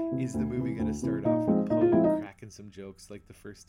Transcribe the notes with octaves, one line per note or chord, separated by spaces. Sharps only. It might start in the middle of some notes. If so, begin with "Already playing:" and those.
Already playing: E4
C3 E3
D2
C3 E3
D2
C3 E3
A#2 D#4
F3 G#3 C4
A#2 D#4
F4
F3 G#3 C4 E4
D#4